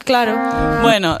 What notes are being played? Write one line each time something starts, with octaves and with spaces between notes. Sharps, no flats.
A#3 C4
D#3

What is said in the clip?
Claro. Bueno,